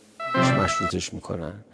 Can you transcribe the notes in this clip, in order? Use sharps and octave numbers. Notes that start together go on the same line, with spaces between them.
E5
C3 F3 C4 C5
D5
E5